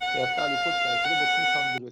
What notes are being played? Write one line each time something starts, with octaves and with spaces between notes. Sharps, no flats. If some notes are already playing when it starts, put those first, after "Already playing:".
Already playing: F#5
F5
F#5